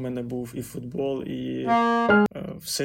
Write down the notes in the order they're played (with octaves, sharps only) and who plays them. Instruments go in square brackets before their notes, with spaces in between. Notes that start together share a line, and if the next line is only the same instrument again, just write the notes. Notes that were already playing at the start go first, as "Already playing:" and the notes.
[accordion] A#3
[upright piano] G#3 G#4 F6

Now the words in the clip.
мене був, і футбол, і все,